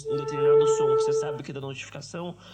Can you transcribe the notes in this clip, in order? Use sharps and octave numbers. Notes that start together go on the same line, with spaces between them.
A4